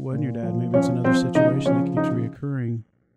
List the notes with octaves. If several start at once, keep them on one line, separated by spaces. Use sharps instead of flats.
A#2
F3
F3 C#4 C#5
F3 C4 C5
C#3 D#4 D#5
F3 C#4 C#5
C#3 D#4 D#5